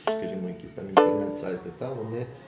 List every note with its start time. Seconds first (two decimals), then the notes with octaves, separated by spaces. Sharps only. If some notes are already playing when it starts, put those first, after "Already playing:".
0.07 A3
0.97 D4 A4 B4